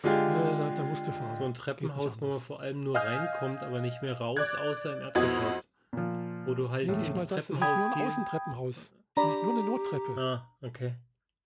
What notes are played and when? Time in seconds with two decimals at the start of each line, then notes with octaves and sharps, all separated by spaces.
0.04 D3 G#3 F4 G4 G#4
2.94 D#5 F5 G#5 F6 G6
4.37 D5 F#6 G#6
5.15 F2 B3 E4 F#4 D#5 G#6
5.93 A#2 F3
6.89 E2 A2
7.62 G5 B5 D#6 G#6
9.17 D4 G4 D5 A#5 B5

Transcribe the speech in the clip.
Äh, da, da musst du fahren. So ein Treppenhaus, wo man vor allem nur reinkommt, aber nicht mehr raus, außer im Erdgeschoss. Wo du halt nee, nicht ins mal das. Treppenhaus Es ist nur ein Außentreppenhaus. Es ist nur eine Nottreppe. Ah, okay.